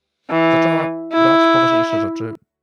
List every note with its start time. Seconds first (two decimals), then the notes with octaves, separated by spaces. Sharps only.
0.30 E3
1.13 E4